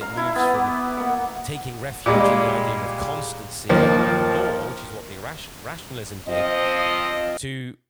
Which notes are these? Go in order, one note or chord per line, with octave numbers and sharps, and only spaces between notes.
F5 A#5
E4
B3
D6
A#3 F#5
A#2 G3 G#3
D#2 F3 A#3
F3 C4 D#5